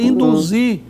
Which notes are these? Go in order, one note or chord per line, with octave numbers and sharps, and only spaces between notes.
F#2
G#2
F#3
D#3